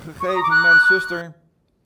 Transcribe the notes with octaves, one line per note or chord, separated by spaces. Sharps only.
C#6
D#6
A#5
D6
F#6